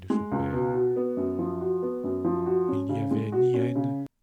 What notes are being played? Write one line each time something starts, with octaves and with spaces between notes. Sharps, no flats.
G#3
C#2
B2
F#4
B3
F#2
F3
F#4
B3
F#2
F3
F#4
C#4
C#3
G#3
F#4
C#4
C#3